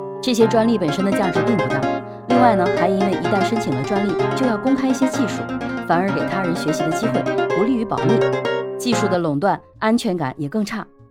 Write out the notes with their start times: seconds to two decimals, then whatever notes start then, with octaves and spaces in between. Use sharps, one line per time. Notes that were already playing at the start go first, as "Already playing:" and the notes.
Already playing: C#3 G3
0.40 C3 F3 G#3
0.88 C#4 F4
0.99 C4
1.12 C4 D#4
1.23 F4 G#4
1.35 A#2 G#3 D#4 G4
1.47 G#4 C5
1.59 G#4 C5
1.70 D#4 G4
1.83 C#4 F4
2.30 A#2 G3 C#4 F4
2.66 G#4
2.77 D#4 G4
3.00 F4 G#4
3.12 G4 A#4
3.24 A#2 G#3 F4 G#4
3.35 G4
3.41 F4 G#4
3.56 F4 G#4
3.72 G#4
3.84 G4
3.96 F4 G#4
4.09 G4
4.19 C3 F3 G#3 F4 G#4
4.31 C#4 F4
4.43 A#3 C#4
4.67 C4
4.78 C4
4.90 A#3 C#4
5.02 C4 D#4
5.13 A#2 F3 G#3 A#3 C#4
5.29 C4
5.38 A#3
5.49 C4
5.61 A#3 C#4
5.69 C4
5.77 A#3
5.93 C4
6.08 C#3 G3 A#3 C#4
6.20 C4 D#4
6.32 C#4 F4
6.44 C4
6.55 A#3 C#4
6.68 C4 D#4
6.79 C#4 F4
6.91 C#4 F4
7.03 C3 G3 C4 D#4
7.14 C#4 F4
7.26 D#4 G4
7.38 F4 G#4
7.50 G#4 C5
7.97 C3 G3 G4 A#4
8.09 G4 A#4
8.21 A#4 C#5
8.32 G#4 C5
8.45 A#4 C#5
8.92 A#2 F3 G#3 G#4 C5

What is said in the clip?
这些专利本身的价值并不大。另外呢还因为一旦申请了专利就要公开一些技术，反而给他人学习的机会，不利于保密，技术的垄断安全感也更差。